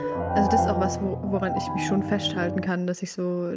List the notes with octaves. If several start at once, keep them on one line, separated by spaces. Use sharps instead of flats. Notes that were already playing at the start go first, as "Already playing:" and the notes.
Already playing: D3 B4
F2 D#5
F5
G5
F2 G#5
G5
F3 F5
D#5
B2
B2
B2 D#5
F5
B2 G5
B5
D#3 G#5
G2 F5
D#3 D5
G2
D5